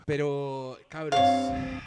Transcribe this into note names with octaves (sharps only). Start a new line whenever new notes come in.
G2 C4 C#5 F5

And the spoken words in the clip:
Pero, cabros,